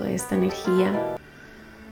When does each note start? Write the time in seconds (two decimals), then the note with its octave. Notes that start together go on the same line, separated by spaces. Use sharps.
0.19 B3
0.32 G4 C#5
0.49 G4 A4 D#5
0.64 A#3 F4 F5
0.76 G4 A4 B4 E5
0.93 B2 E3 A#3 D5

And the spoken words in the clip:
de esta energía